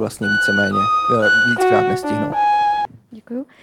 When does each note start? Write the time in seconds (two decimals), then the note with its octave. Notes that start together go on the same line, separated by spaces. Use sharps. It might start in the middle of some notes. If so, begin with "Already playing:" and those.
0.24 F#6
0.74 D#6
1.24 F#6
1.59 F#4
2.04 D4
2.34 G#5